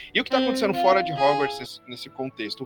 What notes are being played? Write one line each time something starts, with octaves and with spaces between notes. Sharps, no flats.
C4
F4
G#4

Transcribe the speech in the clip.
E o que está acontecendo fora de Hogwarts nesse, nesse contexto?